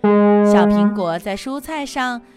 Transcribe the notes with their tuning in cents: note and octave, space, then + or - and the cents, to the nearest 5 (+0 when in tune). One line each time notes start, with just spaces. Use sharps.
G#3 -10